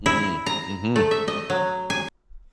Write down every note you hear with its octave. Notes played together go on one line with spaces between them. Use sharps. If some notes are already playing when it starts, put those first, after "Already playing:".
E4
A#5
A3
E5
D#5
F#3
G#5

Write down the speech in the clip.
Mm-hmm. Mm-hmm.